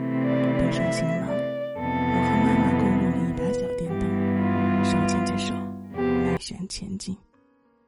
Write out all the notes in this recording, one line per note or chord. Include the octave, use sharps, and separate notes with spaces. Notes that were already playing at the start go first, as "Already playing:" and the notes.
Already playing: C3 E3 A3 C4
D5
E5
D5
F2 C3 E3 B3 A4
B4
G2 E3 B3 G4
F4
E2 C3 F3 B3 G4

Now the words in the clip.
背上行囊，我和妈妈共用了一把小电灯，手牵着手，满山前进。